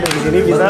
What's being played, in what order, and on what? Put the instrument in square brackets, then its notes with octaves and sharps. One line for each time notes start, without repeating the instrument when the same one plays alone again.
[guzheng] D3 [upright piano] A3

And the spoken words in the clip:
ada di sini bisa.